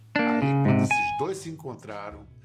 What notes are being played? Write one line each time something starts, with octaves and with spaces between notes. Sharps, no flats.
A#3 D4
C#3
G#2 C3
G#5